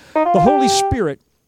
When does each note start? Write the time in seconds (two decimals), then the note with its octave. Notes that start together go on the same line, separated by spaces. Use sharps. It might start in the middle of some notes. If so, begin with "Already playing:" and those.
0.15 D#4
0.26 F4
0.36 F4
0.46 G4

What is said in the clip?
The Holy Spirit